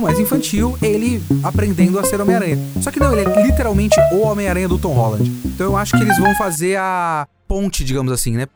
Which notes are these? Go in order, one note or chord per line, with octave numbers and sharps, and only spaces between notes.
D#2 B4
D#3
D#2
D#3
F#2
C#3
F#2
F#3
F#2 C5
F#3
C#3
F#2
D2 C#5
D5
F#3 D#5
D#5
D2
D2
D#5
D2 E5
D2
D2
D2
B2
B2
C2
C2
B2 F5
G5
C2
G#5